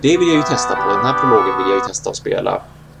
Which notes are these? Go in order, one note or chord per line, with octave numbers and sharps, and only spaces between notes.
B3 F#4
E5 G5
F#5 A5
B3 D4 G4 G5 B5
G5 B5
B5 D6
B3 F#4 C#6 E6
C#6 E6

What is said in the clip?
Det vill jag ju testa på. Den här prologen vill jag ju testa att spela.